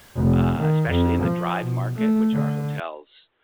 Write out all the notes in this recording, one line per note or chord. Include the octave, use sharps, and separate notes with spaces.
F1
D#3
F2
F3
B2
A3
D3